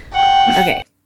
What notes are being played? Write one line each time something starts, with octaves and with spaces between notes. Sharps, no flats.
F#5 G5